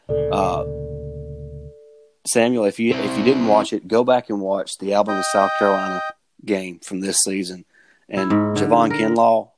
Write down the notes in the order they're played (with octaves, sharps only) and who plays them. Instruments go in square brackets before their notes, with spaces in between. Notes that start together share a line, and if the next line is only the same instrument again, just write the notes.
[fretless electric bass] D2 A#2 C#3 [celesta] A4 D5
[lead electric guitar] C4 E4
[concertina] D#5 G5
[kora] E4
G#2
D3
A#4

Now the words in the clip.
Uh, Samuel, if you if you didn't watch it, go back and watch the Alabama South Carolina game from this season, and Javon Kinlaw